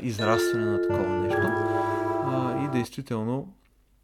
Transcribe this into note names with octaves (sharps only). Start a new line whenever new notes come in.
G#3 F4 A4
G2 D4
G#2 G3 E4 G#4 G#6
G3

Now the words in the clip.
израстване на такова нещо. А, и действително